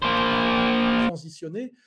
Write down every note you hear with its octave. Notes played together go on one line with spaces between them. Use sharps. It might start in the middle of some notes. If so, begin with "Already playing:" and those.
A#3 C5